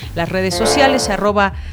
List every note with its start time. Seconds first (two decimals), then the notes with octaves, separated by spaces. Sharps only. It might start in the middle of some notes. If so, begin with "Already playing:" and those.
0.52 F3
0.55 A3
0.59 A#2
0.62 D3